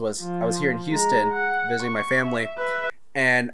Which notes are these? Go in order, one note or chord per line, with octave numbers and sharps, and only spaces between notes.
F3
G#3 A#5
F#5
C#6
E5
B4 E5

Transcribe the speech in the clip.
was I was here in Houston visiting my family, and